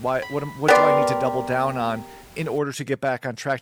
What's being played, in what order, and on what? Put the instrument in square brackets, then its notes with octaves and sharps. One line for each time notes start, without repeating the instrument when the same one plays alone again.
[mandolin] B5
[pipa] B3 D5 [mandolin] G4 A#4 C6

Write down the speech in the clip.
Why? What? What do I need to double down on in order to get back on track